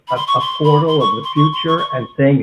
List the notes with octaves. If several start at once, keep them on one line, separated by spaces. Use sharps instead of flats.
B5
C6
C#6
C6
B5
C6
C#6
C6
C#6
C6
C#6
C#6